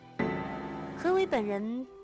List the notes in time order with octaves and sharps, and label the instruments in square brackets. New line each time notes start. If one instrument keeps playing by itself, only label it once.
[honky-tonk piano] G#1 C#2 F#3 A4 A5 B6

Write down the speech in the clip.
何伟本人